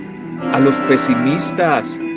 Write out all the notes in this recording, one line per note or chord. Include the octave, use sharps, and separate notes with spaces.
C#3 A#3 C4 D4 F4 C#5 E5